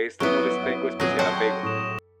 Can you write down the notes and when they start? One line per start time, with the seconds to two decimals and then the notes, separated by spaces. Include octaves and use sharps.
0.20 F#3 G3 B3 E4 C#6 D7 G7
0.63 E4 E5
1.00 F2 A#2 F#3 G#4 A#6
1.19 C5 C#5 F#5 G5 A5
1.63 A2 C#6 D#6 E7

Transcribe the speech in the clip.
esta no les tengo especial apego,